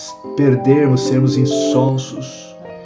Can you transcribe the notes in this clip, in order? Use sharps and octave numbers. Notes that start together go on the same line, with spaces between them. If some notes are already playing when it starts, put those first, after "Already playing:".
B5
G4
D5
G5
B5
G4
D4
D4
A4
E5
D4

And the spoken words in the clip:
perdermos, sermos insonsos.